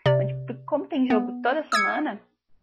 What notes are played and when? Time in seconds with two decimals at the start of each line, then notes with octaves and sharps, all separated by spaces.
0.06 C3 D5
1.10 B3
1.72 D#6 E6 G#6 C#7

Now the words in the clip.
Então, tipo, como tem jogo toda semana,